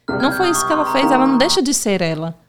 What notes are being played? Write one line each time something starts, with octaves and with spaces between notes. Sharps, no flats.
C#2 C3 G3 F6
F6 G#6
G6
D#6
C#6
C6
A#5
D#3 A#3 D#4 G4 A#5
A#5